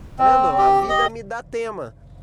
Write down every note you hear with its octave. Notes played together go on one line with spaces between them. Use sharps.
C4
G4
D#5